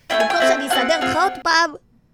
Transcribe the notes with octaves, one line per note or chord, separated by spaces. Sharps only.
A3 C4 E4 G5
G#5
G5
A3 C4 E4
F4 G#4 F#5
C4
C4 F4 G#4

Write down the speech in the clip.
במקום שאני אסדר אותך עוד פעם,